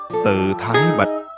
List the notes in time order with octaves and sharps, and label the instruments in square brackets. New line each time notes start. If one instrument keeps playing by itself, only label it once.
[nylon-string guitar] F3 A4
[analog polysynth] D#4 [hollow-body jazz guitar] G#4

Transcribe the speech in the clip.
tự Thái Bạch